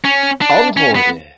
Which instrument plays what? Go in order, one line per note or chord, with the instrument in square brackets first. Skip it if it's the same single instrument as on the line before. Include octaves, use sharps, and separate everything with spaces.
[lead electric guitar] C#4
D4
C#4
B3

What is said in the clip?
antwoordde.